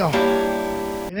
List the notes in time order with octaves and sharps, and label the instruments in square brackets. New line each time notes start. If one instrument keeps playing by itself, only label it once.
[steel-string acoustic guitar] G3 A#3 D4 E4 G4 C#5